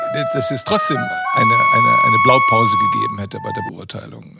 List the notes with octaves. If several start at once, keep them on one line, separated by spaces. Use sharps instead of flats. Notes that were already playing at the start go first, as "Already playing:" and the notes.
Already playing: E5
D#5
F#5
C#6
A5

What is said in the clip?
Dass es trotzdem eine, eine, eine Blaupause gegeben hätte bei der Beurteilung.